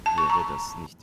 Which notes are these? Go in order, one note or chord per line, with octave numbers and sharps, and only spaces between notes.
A5
C#6
A#5